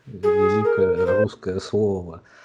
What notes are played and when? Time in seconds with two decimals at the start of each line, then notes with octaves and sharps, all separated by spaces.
0.23 G#4
0.65 A#4
0.96 A#4
1.06 C5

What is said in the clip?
великое русское слово.